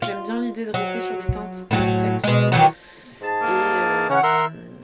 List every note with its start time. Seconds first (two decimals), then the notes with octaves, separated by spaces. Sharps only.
0.02 F4
0.74 F#3
1.71 A2 F#3
2.24 B2 G#3
2.52 D#3 E3 F#3
3.22 G#2 G#4 A5
3.42 A#3
4.10 C#3 C#4 C#5 F#5
4.23 A#4 E5 C6 F6